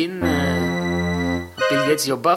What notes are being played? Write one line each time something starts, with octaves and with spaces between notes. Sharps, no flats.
F2 B6
C5 D#5 F#6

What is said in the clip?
inn uh, Bill Gates jobba